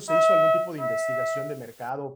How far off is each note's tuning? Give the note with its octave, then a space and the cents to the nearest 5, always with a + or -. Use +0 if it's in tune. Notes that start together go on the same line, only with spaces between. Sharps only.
E5 -35
E5 -20